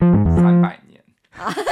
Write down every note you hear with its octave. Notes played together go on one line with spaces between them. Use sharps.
F3
G#2
E2
F3